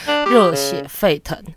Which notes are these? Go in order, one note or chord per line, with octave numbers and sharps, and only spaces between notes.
D4
G4
C#3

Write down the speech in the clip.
热血沸腾。